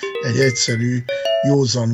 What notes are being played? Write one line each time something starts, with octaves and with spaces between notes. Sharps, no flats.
G4
A#4
C7
B6
C#5
E5